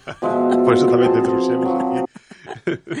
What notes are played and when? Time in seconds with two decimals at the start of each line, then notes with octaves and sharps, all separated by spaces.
0.22 B2 F3 G#3 E5
0.59 F4
1.01 C4 G#4 C5 A5
1.65 F3 F#3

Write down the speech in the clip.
Por eso tamén te trouxemos aquí.